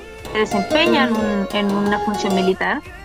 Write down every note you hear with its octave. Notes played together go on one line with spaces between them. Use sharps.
D2
F5
D#4
A#3
C#5
G#3
D#3
G#4
F#4
F5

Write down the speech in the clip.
se desempeña en, una función militar.